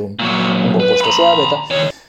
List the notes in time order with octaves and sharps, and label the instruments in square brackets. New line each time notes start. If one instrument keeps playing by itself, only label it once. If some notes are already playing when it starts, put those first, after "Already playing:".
[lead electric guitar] A#2 F#3
B4
A#5 B5
D#3 C#5